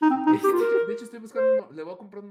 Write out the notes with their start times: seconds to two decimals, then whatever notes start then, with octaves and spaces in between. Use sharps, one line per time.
0.02 D#4
0.10 C4
0.27 D#4
0.44 G4
0.52 F4
0.61 A#4
1.36 C5